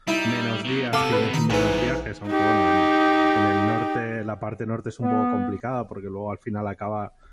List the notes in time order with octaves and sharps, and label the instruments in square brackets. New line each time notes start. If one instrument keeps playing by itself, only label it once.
[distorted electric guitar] G3 [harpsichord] D#4 [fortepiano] E4
[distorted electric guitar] B2 F#3
[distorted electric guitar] C3 B3 [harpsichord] A4 [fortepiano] F5 D6
[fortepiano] B4
[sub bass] D#3 [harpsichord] D#4
[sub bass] A#1 [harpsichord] G#2 E3 [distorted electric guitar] C#3 B3
[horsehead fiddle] D#4 G4
[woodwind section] B3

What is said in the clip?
menos días, tienes menos viajes, aunque bueno, en, en el norte, la parte norte es un poco complicada, porque luego al final acaba